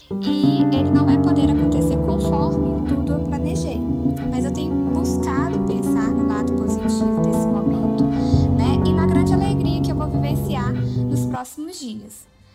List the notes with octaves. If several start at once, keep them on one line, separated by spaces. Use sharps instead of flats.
G3
D4
C#3
D4
F#2
C#3
F#2
D4
D2
E3
E3
D2
G3
E3
D2
D2
E2
C#3
E3
E2
E3
E3
E2
C#3
C#3
E2
F#3
F#3
C#4
E2
F#3
F#3
C#3
G3
G3
C#4
E2
C#4
E2
G3
A3
A3
A3
E3
A3
A3
C#3
A3
C#3
E2
F#1
E2
F#3
F#3
F#3
C#3
C#2
C#2
C#2
C#3
C#2
C#2
C#2
G3
B2
B2
B2
B2